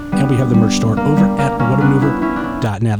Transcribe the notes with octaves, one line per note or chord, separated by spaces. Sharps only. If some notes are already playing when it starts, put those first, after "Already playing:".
Already playing: D4
G3 B3
G3
A#3
G3
A#3
A#3 C#4
B3 D4
C#4 E4
C#4 E4
D4
C#4 E4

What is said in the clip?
And we have the merch store over at whatamaneuver.net.